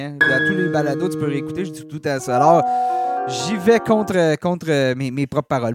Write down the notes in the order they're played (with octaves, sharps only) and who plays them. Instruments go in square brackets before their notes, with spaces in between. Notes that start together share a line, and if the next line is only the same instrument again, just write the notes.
[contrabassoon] D#3 [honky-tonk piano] G#6
[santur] F#4
F5
B3
F4
C#4
G4
A#3
G5
C#4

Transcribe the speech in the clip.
Hein. Dans tous les balados, tu peux réécouter, je dis tout à ça. Alors, J'y vais contre, contre mes, mes, propres paroles.